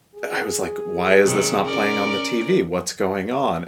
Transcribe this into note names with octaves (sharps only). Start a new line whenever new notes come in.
G#4
C3 D#3 F#3
C#4 A#4 D5